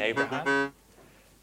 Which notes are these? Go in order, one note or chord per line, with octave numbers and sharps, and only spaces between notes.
C#3
C3
C#3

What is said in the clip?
Abraham?